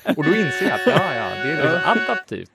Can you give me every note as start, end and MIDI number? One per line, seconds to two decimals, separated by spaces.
0.22 2.17 66
0.22 2.17 73
0.22 1.28 93
1.39 2.19 90